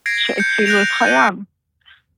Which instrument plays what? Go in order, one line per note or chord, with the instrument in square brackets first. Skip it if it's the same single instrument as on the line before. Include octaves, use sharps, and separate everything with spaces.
[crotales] G#6 A#6 C7 D7
G6 C#7
F#6 G6 A#6 D7 F7
G6 D#7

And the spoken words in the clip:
שהצילו את חייו.